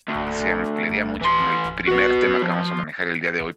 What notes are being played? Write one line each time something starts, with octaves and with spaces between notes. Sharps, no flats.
D2
E3 C6
B3 F#4
F3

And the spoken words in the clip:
se ampliaría mucho con el primer tema que vamos a manejar el día de hoy,